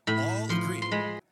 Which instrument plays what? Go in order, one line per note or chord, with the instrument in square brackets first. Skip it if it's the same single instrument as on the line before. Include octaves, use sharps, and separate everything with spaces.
[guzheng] A2 B5
F3 C6
C6
G#3 B5